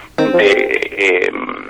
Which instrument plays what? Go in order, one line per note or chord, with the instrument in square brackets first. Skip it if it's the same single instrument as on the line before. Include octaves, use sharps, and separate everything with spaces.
[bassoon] D#3 [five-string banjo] C4
[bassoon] F3